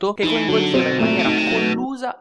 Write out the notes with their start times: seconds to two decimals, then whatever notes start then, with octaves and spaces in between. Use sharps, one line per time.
0.23 E3 D#4
0.48 D3 F#3
0.74 B2 C4
0.99 A#2 A3
1.19 B2
1.25 D#4
1.38 C3
1.50 F#3
1.57 B2